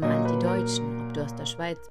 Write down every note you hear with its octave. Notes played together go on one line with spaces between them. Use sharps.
A#2 F#3 A#3 D#5
B4
A#4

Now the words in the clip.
mal die Deutschen, ob du aus der Schweiz